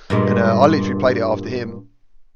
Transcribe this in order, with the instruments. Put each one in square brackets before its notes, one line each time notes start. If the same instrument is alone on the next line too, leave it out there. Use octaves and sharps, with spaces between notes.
[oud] G2 A#2 G#3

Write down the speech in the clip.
And uh, I literally played it after him,